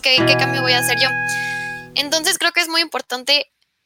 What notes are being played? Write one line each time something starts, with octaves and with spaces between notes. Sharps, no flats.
B2 E3 G#5